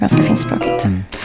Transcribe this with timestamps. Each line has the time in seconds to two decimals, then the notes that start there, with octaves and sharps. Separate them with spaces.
0.11 B2 D#3 A#3 D#4 F4 G#4
0.23 C5
0.37 E4
0.61 F#4 B4 D5 F5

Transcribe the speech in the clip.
ganska finskspråkigt. Mm.